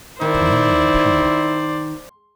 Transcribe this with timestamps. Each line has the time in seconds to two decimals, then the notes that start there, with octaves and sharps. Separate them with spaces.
0.21 D#3 E4 C5 D5